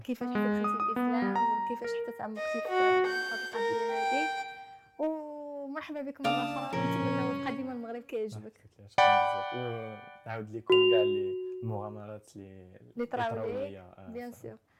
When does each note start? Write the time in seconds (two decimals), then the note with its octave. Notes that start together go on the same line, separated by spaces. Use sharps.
0.21 B3
0.35 G#3
0.64 D#6
0.80 D#6
0.96 B3
1.22 G3
1.36 A#5
1.84 A#4
2.37 D#5
2.68 F#4
3.07 G6
3.56 A#4
3.92 G5
6.24 C#3 A#3 D4 D5 F5 A5 D#6
6.73 A#2 C#3 F3 C#4 A#4
8.98 D5 F#5 G5 B5
10.70 F#4 F7